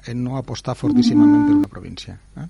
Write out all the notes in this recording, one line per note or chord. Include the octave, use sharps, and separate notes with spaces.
D4
B3
A#3
D4